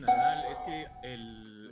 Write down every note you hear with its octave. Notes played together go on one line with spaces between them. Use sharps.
F#5 G5